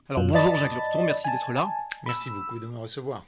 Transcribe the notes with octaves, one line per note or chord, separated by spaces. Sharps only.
F#2 F#3 F4
D5 D#5 A5 B5 A6
G#5 A5
B5 E6